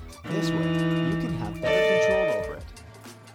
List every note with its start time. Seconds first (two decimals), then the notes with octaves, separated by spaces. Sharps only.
0.24 E3 D#4
1.63 A4 D5 D#5